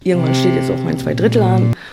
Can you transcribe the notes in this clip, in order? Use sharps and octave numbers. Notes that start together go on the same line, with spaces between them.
C3
A#2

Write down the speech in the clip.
Irgendwann steht jetzt auch mein Zweidrittel an